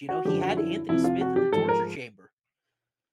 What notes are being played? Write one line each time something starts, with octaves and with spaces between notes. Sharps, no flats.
F#4
F#2 D3 F3 G4
F#4
E4
F2 C3 F3 E4
F4
F#4
G4
G#2 F3 A4
A#4